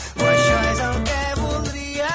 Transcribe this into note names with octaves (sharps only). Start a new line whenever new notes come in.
D5